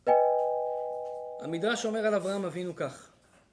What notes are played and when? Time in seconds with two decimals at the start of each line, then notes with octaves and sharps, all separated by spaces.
0.07 B4 D#5 G5 G#5